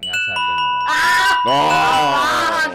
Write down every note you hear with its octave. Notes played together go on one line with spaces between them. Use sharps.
F#7
F#6 E7
B5
B5
B5
B5
B5
B5 F#7
F#6 E7
B5 F#7